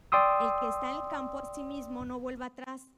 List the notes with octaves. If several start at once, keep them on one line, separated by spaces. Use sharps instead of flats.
D5 G5 C6 D#6 E6